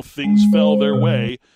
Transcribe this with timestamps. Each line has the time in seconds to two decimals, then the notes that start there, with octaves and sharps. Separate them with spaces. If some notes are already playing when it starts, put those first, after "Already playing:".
0.24 G#3
0.53 C5
0.93 B2